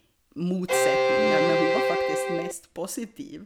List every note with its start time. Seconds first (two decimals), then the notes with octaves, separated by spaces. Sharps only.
0.68 G4 C5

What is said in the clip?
motsättningar, men hon var faktiskt mest positiv.